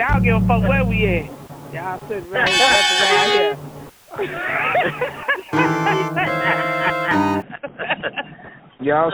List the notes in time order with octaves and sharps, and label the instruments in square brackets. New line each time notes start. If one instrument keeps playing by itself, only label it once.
[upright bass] A1 F#3
[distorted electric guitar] F#4 [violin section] G#5 G6 A6
[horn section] G#4
[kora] D#3 E3 [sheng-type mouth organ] A4 C6 D6
[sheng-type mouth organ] C5 E5 F5 [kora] C#5
[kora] G2 D#4 [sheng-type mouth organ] D#5 A#5 B5